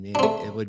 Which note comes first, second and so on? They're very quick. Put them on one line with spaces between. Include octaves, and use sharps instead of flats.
D4 C4 A3